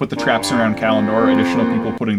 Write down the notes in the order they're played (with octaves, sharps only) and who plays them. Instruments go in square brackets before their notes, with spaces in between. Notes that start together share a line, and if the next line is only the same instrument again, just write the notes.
[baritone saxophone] A#2 [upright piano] D4
[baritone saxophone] G2
[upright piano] D4
[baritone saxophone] F2
[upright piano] C4
C4
A#3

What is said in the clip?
with the traps around Callandor, additional people putting